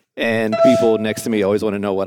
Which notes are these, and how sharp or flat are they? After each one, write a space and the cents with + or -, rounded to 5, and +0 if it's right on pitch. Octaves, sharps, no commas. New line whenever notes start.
E5 +10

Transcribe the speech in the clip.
And people next to me always want to know what